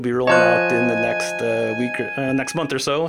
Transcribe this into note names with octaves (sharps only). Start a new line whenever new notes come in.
F3 C#5 D#5 G#5 A5 F#6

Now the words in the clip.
be rolling out in the next uh, week, or, uh, next month or so.